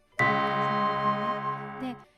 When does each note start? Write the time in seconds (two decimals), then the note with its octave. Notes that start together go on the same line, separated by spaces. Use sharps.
0.19 C#2 D#5 C6 B6